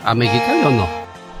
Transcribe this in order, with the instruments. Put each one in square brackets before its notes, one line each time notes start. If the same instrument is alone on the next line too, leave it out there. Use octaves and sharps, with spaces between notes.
[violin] A#3 G#5